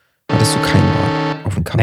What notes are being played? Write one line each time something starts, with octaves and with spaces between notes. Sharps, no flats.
D#3 C#4 A4